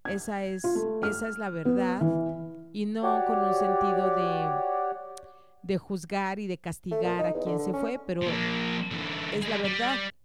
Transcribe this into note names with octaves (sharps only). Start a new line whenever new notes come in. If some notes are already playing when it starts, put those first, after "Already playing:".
G#6
F4
A3
F6
B3
E3
F#4 G4 C#5 D5
A3
A#2
D#4
E2
D3
D3
C#4
F3 A#3
D3 E3
G3 G#4
G3